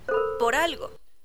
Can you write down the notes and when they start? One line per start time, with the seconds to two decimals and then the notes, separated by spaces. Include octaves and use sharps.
0.09 C5
0.11 A4
0.14 B5
0.17 A#4